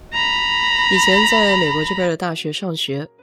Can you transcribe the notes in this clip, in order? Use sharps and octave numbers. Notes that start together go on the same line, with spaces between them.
A#5 B5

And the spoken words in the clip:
以前在美国这边的大学上学，